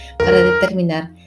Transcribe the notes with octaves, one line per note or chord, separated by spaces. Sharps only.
D2 A#4